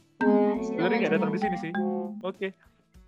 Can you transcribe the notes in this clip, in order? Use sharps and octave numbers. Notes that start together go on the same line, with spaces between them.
G#3 B3 C4 G6
F#3 A3
G3
G5
F3 G#3 F#4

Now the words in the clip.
Makasih. Sebenarnya nggak datang di sini sih. Oke.